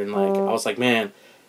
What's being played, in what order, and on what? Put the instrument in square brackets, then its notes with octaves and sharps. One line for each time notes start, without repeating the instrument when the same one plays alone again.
[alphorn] G3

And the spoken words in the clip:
and like I was like, man,